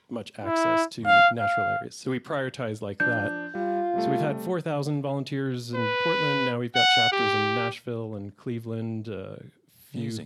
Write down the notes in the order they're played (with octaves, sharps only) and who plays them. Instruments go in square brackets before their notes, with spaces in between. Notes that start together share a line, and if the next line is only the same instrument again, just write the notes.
[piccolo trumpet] E4
F5
F5
[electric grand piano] F3 D4 [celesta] G6
[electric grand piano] G3 [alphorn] F4
[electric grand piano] C3 G3 A3
[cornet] B4
F#5
G4